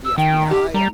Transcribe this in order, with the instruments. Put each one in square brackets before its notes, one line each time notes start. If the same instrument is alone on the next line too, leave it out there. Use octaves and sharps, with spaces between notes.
[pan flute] E6
[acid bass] D#3 [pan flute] G5
[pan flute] G4
[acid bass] G3 [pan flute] A#5